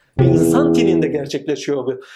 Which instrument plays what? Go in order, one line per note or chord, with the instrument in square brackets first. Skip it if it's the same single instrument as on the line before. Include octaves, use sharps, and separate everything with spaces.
[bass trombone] E2 [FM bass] C3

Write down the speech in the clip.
Ve insan tininde gerçekleşiyor bu.